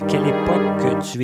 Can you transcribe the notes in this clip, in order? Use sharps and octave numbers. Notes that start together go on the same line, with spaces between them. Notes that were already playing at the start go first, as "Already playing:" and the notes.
Already playing: G2 D#3 G3
G#4